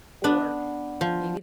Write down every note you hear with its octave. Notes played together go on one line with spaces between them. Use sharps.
B3 D4
F3